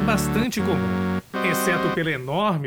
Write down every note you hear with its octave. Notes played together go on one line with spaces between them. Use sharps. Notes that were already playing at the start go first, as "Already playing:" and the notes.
Already playing: D2 D3 F#3 A3
F#2 F#3 A#3
G3 C4 F#4 C5 D#5